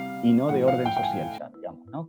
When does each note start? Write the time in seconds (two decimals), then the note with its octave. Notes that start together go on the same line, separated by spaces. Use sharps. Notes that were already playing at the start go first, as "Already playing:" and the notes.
Already playing: C3 G3 F5
0.49 A2 F3 F#5
0.68 F5
0.85 G5
0.97 G5
1.03 G#5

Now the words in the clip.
y no de orden social ya, digamos, ¿no?